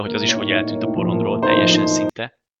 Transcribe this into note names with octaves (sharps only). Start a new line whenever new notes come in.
A#3 A#4
A2
C#5
D#4
D#4 C#5
A#3
A2
F3
A#3
A2
D#4 C5
F3
D#4